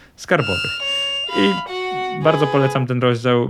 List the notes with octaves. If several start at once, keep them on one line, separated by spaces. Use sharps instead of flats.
F6 E7
C#5 F7
F5 B5
F#4 F#5
G#4 B4